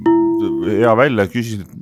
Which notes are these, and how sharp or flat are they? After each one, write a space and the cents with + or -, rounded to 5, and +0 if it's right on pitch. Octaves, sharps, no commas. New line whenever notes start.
E4 +25